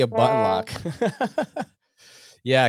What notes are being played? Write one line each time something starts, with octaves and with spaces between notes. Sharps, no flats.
A3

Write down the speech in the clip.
a button lock? yeah,